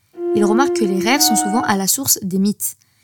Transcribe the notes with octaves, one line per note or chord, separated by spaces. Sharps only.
F4
D#4 F#5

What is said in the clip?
Il remarque que les rêves sont souvent à la source des mythes.